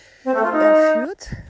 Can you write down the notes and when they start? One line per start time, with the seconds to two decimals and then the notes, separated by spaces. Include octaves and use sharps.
0.25 C4
0.34 A3
0.43 F4
0.52 D#4